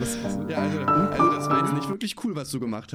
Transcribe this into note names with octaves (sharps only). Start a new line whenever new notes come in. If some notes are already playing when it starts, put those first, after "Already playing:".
Already playing: G2 A#3
G2
G2
D3 E6
D3 D6
C#3 E6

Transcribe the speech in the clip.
Was, was, ja, also, uncool, also das war jetzt nicht wirklich cool, was du gemacht